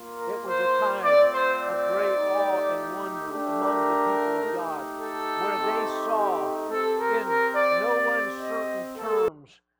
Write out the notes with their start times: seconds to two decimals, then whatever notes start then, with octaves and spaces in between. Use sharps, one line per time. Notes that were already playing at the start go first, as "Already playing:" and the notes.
Already playing: A#3 F4
0.17 A#4
0.47 C5
1.03 A3 C4 F4 D5
1.32 C5
1.60 D5
2.17 A3 D#4 G4
3.30 A3 D4 G4
3.59 A#4
4.43 A3 D#4 G4
5.01 A4
5.57 A3 C4 D#4 G4
6.14 G4
6.70 C4 G4 A4
6.98 A#4
7.26 A#4
7.55 D5
7.83 C4 G4 D5
8.41 D#5
8.97 A#3 A4